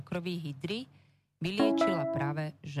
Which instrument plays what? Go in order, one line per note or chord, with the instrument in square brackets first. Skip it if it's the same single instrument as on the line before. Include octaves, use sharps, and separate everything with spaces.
[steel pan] C#4 [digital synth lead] E4
[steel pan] E5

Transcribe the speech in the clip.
krvi hydry vyliečila práve